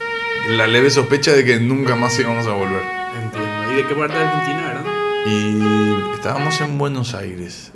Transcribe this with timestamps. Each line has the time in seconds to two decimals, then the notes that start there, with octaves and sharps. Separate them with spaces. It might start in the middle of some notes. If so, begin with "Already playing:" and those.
Already playing: A#4
1.83 A#4
2.59 F#4
3.34 D#4
4.09 F#4
4.85 G#4
5.60 G#4
6.35 F#4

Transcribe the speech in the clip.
la leve sospecha de que nunca más íbamos a volver. Entiendo. ¿Y de qué parte de Argentina eran? Y estábamos en Buenos Aires.